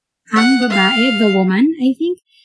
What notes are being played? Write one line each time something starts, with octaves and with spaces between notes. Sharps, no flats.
F#5
F5